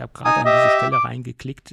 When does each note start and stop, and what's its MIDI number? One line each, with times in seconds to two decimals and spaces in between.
0.25 0.41 63
0.25 0.41 80
0.25 0.41 87
0.45 0.87 67
0.45 0.75 75
0.45 0.87 76
0.92 1.03 86